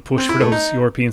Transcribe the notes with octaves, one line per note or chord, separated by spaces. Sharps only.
C4
E4
A3
D#4